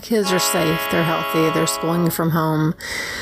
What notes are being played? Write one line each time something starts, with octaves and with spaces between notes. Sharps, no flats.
G#3 C#4 E4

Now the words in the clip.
kids are safe, they're healthy, they're schooling from home,